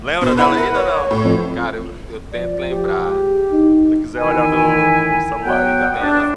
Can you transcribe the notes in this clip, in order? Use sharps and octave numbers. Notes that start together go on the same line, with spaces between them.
B2 C5
E4 B4 F#5 B5
A#4
C#5
A2
F2
F3 D5
G4
G#3
D#4
D#3 E3 E4 G#5
F#3 B3 F#5 G5
D4